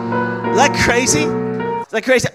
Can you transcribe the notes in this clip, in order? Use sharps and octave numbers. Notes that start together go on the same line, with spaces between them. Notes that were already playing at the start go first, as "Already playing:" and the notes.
Already playing: A#2 F#3 A#3
B4
A#2 F#3 A#3 A#4
B2 F#3 A3
A#4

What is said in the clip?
Is that crazy? Is that crazy?